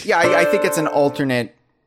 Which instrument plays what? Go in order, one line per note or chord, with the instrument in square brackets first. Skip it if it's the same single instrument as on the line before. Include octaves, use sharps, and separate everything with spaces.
[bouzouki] D4 A4 C5